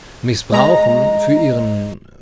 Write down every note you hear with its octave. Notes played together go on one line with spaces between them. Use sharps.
G#3 D#5 A#5